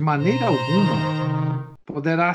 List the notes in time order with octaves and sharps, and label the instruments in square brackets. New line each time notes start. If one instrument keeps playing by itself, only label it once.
[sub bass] B2 [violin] C5 A#5
[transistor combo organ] D#3
[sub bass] C3